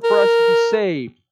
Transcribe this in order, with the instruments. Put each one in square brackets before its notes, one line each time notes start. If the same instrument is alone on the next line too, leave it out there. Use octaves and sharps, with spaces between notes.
[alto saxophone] A#4